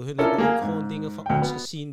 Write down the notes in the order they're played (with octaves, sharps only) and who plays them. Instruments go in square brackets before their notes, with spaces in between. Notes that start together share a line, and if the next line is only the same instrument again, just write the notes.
[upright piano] C#4 D4 E4 F4 A4 A#4
A#3 G#4 F5
G#2
D2 G5
B3